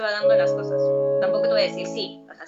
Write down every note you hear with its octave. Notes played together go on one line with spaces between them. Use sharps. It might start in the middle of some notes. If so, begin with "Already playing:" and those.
C#3 G#3 D#4 C#5
C#5
E3 A3 C#4